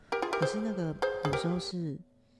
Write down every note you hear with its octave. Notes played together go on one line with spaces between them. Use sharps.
G4 A#4
F4 G#4
G4 A#4
G#4 C5
G#4 C5
G#4
G4 A#4